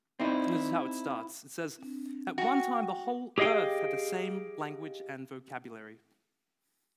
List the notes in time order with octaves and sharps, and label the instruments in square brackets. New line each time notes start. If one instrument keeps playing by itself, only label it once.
[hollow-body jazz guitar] C4 D#4 E4
[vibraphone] C4 D4
[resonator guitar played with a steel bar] F#4 [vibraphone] G5 G#5
[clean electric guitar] G4 G#4 D#5 F5 G5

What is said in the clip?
And this is how it starts. It says, at one time, the whole earth had the same language and vocabulary.